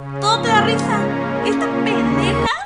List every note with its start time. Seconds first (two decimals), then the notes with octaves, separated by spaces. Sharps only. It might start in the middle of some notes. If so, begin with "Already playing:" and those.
Already playing: C#3 C#4
0.24 G#2 F3 A#3 C#4 F5
0.62 C#3 G#3 C#4 A#5
1.01 C#3 A#3 C#4
1.40 A#2 A#3 C#4
1.78 D#2 C#3 A#3 C#4 C#6